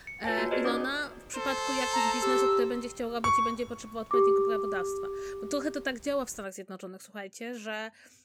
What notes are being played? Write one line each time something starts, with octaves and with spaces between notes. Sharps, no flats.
C#7
F4 B4 C#5 G#5 A5
A#3 F#4 A#5
F#4 G#4 B4 C5 D5 D#5
C#4 D#4 D6 D#6
A4 C5
A5 A#5
G4 E6
C#6
G4 D6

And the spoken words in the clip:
e, Ilona, w przypadku jakichś biznesów, które będzie chciał robić i będzie potrzebował odpowiedniego prawodawstwa. Bo trochę to tak działa w Stanach Zjednoczonych, słuchajcie, że